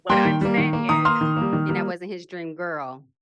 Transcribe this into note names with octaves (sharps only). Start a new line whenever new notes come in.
G3 A#3 G5 C6
D#3
G3 A#3
D#3
A#3
D#3 A#5 D#6
A#3 C6 F6
D#3
G3 A#3
D#3
G3 A#3